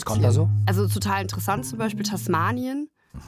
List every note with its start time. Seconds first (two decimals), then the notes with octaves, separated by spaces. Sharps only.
0.14 G#2
0.95 F2
1.01 G2
1.28 G#2
1.48 C#3
1.57 C3
1.80 A#3
1.86 G#3
2.14 A#2
2.32 G#2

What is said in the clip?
was kommt da so? Also total interessant zum Beispiel Tasmanien